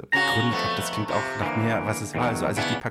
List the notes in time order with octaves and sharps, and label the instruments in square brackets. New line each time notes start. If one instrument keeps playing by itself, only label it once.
[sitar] C#3 C#4 F#4 [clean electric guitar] A#5
[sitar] F2 A3 B3
C3 F4
[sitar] D3 [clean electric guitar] E3 A#3
[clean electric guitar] E2 D#3 F#3
[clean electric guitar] C#3 B3 D4 [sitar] C#4 E4